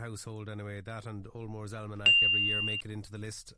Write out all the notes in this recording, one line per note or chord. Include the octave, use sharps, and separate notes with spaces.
F7